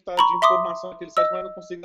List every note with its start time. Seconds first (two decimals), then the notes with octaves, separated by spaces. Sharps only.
0.17 A#5 B5 C#6
0.42 E5 C6 D6 D#6
1.17 D#5 E6